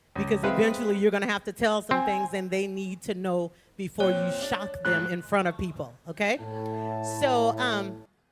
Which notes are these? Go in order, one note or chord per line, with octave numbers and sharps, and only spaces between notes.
C#2
G#3 C4 B4 E5 F5
C4 G#5
A#2 C4 C#5
D4
D2 G#2 F3 F#6
A2 A5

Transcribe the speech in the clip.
because eventually you're going to have to tell some things and they need to know before you shock them in front of people, okay? So, um,